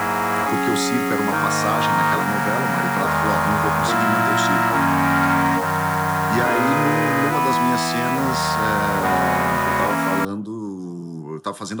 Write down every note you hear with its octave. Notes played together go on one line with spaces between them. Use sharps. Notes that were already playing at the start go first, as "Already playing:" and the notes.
Already playing: G#2 F#3 A#3 E4 G#4
F#3 C#4 G#4
G#2 D#3 A#3 D#4
C#3 F#3 A#3
E2 D#3 G#3
A#2 F#3 A#3 E4
F#2 D#3 F#3 A#3 C#4
F#2 D#3 F#3
A#2 A#3 D#4 G#4 B4
E3 B3 E4 B4
D#2 D#3 F#3
E2 C#3 G#3 B3 F#4
E3 A#3 C#4